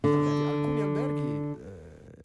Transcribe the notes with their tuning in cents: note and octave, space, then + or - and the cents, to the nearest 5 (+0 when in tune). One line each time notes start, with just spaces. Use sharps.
D3 -5